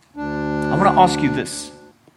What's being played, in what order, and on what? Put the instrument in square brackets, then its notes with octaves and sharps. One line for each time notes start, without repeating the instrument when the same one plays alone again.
[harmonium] D2 D4